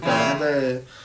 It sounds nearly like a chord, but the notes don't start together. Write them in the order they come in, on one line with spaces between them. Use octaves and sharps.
E3 C#3 C4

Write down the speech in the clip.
que hablamos de